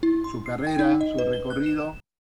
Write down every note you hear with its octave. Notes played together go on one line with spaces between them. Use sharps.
E4
C6
C7
G5
D#4
D#5
B4
G7
F#6
E7